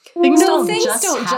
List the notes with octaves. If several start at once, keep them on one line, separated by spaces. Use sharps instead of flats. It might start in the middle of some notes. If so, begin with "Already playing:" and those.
F4